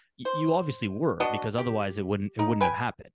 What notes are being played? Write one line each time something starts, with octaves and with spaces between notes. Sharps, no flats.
C5
B3 D4 F#4 D#5
G4
D#4
B4 G5 G#5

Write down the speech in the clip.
you obviously were because otherwise it wouldn't it wouldn't have happened.